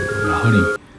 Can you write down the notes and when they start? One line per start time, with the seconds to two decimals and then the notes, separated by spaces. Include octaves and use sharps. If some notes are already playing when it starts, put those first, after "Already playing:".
Already playing: G#4 C5 G#6
0.09 F6
0.24 D#4 D#6
0.45 F6
0.55 G#4 C5